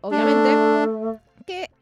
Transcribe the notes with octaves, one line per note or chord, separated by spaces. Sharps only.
A3 D4